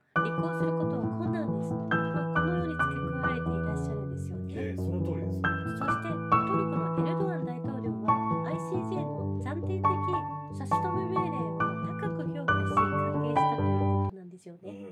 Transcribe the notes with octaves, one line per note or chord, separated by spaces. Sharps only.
E3 D6 F#6
E3
E3
A2
A2
A2
E3
A2
E3 E6 G6
E3
E2 D6 F#6
E2
C#3 D6 F#6
E2
E2 D6 F#6
E2
C#3
C#3
F#2
F#2
F#2
F#2
E3
F#2
E3 E6 G6
A2
E6
A2 D6 F#6
E3
A2 C#6 E6
E3
E3
E3
E3
E3
A2
A2
A2 A5 C#6
E3
E3
A2
D3
G2
G2
G2
D3 A5 C#6
D3
A5 C#6
D3
G2
E3 A5 C#6
A2
E3 A5 C#6
E3
A2 D6 F#6
E3
E3
E3
G2 D6 F#6
G2
C#6 E6
D3
D3
D3 G5 B5
G2
G2